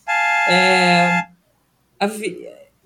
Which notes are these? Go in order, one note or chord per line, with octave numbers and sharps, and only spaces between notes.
F5 G#5 A5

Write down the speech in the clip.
É, havi-